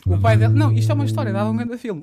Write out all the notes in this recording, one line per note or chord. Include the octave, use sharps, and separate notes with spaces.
F#2
G2
A2
A2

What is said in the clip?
O pai dela. Não, isto é uma história, dava um grande filme.